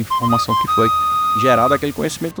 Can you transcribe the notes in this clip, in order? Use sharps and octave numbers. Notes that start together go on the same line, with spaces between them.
C6
C6
D#6
C6
D#6